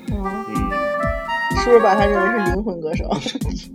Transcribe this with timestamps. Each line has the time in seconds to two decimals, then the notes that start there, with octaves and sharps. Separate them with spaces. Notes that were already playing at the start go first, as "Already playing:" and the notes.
0.25 G4
0.71 D5
0.99 E5
1.28 A#5
1.56 G4
1.79 C#5
2.14 F4
2.38 G#5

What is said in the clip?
嗯嗯，是不是把他认为是灵魂歌手？